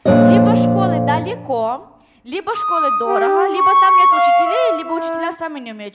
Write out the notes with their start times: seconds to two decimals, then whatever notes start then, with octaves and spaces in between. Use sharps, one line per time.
0.05 F2 A#2 F3 D4 C#5 D#5
2.55 D#6
3.06 G4
3.56 C#6
4.12 F5
4.44 E5
4.84 E4